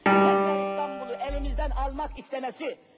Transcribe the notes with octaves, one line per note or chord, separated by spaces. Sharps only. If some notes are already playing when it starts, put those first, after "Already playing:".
G3
F#1